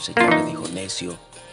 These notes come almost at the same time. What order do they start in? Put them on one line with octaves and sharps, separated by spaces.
A#3 F4 D4 E3 D#4